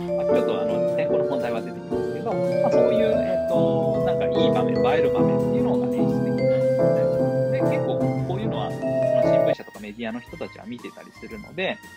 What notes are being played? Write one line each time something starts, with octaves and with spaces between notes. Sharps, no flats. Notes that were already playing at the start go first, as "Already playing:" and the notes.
Already playing: F3
D5
A#3 D4 F#4 A4
F3 D5
A#3 D4 F#4 A4
F3
A#3 D4 F#4 A4
F3 C#5
D5
A#3 D4 F#4 A4 D#5
E2 E5
C3 E3 G#3 B3
E2 B4
C3 E3 G#3 B3 A#4
E2 B4
C3 E3 G#3 B3
E2
C3 E3 G#3 B3
C3 C5
E3 A3 D4
C3
E3 A3 D4
C3
E3 A3 D4
C3 E5
D#5
E3 A3 D4 C#5